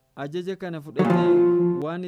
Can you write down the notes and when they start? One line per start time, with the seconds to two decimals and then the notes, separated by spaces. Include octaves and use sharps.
0.99 F#3
1.05 A#2
1.10 F3